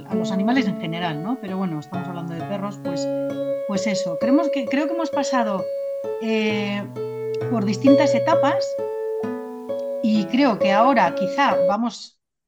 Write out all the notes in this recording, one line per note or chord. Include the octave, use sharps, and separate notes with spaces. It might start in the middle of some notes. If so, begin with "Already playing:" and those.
Already playing: C#3
A3
A3
F#4
F#4
C#3
C#3
C#4
C#5
C#5
C#5
C#5
C#5
C#5
A4
B2
A4
B2
C#5
C#5
A4
B3
C#5
E3
C#5
C#4
C#5